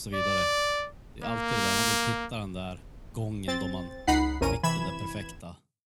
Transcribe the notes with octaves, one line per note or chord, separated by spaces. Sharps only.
D5
A#3
C4 A6
C#2 D#4 F#5 B5 C7
A#1 E2 A#2 C#4 A#4 D#7
C3 E3 B5 G#6 E7